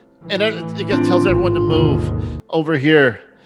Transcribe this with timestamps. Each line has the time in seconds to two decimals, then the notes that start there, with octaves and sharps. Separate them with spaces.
0.24 A2 E3
0.92 C4 D4 F4
1.29 G#1
1.66 D#2 B2 D3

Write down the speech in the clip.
And it, it tells everyone to move over here